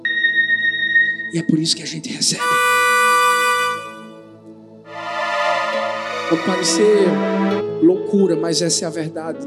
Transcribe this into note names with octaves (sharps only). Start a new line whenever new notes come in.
A#6
B4 D6
D5 D#5 F5 A5 B5 C6
D6 D#6 F#6 A#6 C#7
F#3 B4 B5 A#6
G3 E4